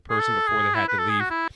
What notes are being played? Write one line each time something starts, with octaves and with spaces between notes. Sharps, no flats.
G#4
A4
G#4
E4
B4
A4
G#4
F#4
E4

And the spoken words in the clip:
person before they had to leave